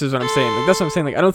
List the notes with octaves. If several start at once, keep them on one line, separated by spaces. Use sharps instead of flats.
A4 C6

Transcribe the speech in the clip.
is what I'm saying. Like that's what I'm saying. Like I don't